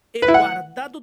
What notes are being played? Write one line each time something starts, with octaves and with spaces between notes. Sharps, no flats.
B4
E4
F#5